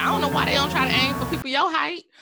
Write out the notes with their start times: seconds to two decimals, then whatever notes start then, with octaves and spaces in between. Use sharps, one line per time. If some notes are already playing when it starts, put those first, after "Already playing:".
Already playing: F2
0.12 F#3 A4
0.32 D#2
0.53 F#3
0.73 F2
0.93 B2
1.13 C2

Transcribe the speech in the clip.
I don't know why they don't try to aim for people your height.